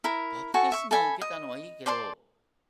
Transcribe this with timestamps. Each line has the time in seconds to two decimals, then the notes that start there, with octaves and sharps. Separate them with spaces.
0.04 E4 A#4
0.54 F#4 A4 G#5 C#6
0.72 E5 C#6
0.91 A4 E5 G#5 B5
1.21 D#5
1.86 C5 D5 A5 C6